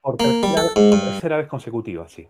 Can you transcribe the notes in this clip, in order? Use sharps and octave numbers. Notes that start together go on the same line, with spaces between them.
A#3
G3
A4
G#2
G2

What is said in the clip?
Por tercera, vez consecutiva, sí.